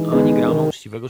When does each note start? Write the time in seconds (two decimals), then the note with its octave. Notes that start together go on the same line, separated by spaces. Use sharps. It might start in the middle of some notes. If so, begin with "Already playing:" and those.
Already playing: E3 G#3 D#4
0.12 G#3 B3 D#4
0.48 D#3